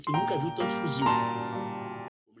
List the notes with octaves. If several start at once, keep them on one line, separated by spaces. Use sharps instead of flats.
C6
A#2 G5 A#5
G3 A#3
A#5
A#2 A5 C6
G3 A#3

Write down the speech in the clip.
que nunca viu tanto fuzil como